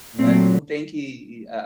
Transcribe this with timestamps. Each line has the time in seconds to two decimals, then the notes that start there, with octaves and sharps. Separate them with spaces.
0.18 A#2 F#3 A3 C4